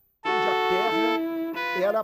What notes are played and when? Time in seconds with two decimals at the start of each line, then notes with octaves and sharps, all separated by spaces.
0.25 F#4 A4
0.90 E4
1.55 F4 B4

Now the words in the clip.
onde a terra era